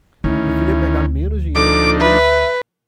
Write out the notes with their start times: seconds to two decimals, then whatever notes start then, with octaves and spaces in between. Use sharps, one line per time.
0.24 D2 D#3 C#4 E4
1.55 F3 D4 D#4 A4 D6
2.00 B4 E5